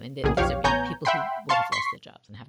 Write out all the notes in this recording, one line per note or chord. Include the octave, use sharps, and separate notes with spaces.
B1 A2 C#3 A#3 G#4
B1 F2 F3 G4 C#5 F5
A1 B3 C#5 G#5 A#5 G6
E5 F#5 G5 B5 C6
F5 A5 C6 C#6
C6 C#6 B6 C7